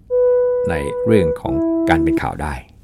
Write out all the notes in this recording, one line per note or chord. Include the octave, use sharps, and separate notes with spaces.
B4
E4